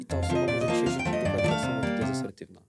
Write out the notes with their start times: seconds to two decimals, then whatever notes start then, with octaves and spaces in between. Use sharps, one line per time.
0.10 F2
0.23 F5
0.29 C3 F3
0.35 D#5
0.48 A#2 D5
0.61 D#5
0.68 F3 A#3
0.86 C3 F5
0.99 G5
1.05 F3 A3
1.13 D#5
1.25 G2 D5
1.38 D5
1.44 F3
1.48 A3 F5
1.63 C3
1.83 G3 A#3
2.01 C3